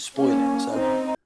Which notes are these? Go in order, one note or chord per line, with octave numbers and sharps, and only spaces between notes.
A#3 C#4
C4 D#4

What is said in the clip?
spoil it. So